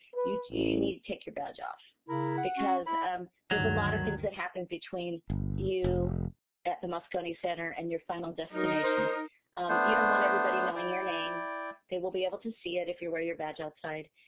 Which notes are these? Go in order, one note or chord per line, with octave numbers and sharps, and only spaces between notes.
B4
A1
C#3 E4 A#4
F#5
C#4 F#4
E4 B5
D2 G2 D#3 F#3
G1
F1
F#3 D#4 A#4
C5
A3 B3 D4 C5
E4 D5 G5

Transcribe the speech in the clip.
you, you need to take your badge off because um, there's a lot of things that happen between you at the Moscone Center and your final destination. Um, you don't want everybody knowing your name. They will be able to see it if you wear your badge outside.